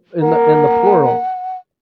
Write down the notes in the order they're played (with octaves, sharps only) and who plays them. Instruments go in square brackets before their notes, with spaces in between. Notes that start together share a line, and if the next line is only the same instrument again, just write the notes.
[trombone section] A#3 A#4 [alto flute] F#5